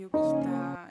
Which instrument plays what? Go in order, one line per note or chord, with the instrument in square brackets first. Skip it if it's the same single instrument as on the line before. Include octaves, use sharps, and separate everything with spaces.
[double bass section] C#3 F3 A#3 C#4 [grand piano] D#4